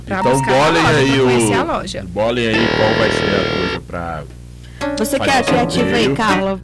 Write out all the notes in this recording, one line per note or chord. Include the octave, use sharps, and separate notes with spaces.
A#5
B2 B3
D#1 A4 B4
C#4 D4
A#3 C#5 D#5
D3 E3 F3 B3 C#4
A4 D5
D4 D#4 G4 A#4 B4